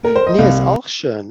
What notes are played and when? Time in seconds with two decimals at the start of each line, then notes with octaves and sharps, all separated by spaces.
0.04 A#4
0.16 C5
0.27 D#5
0.39 C2 F5